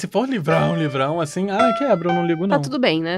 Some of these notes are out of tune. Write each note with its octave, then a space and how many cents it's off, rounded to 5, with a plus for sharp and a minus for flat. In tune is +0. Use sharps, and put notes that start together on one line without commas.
D5 +0
E5 +40
G5 -35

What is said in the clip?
Se for livrão, livrão, assim, ai, quebra, eu não ligo, não. Tá tudo bem, né?